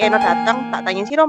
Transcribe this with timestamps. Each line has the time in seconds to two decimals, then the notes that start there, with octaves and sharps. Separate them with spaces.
0.01 A#3 G#5
0.12 G5
0.21 A#3 G#5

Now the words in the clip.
Eno datang tak tanyain Siro